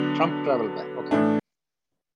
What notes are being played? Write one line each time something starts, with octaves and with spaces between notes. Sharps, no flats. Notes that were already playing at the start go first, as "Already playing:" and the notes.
Already playing: D3 F#3 B3 D4
A2 E3 A3 D4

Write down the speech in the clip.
Trump travel ban. Okay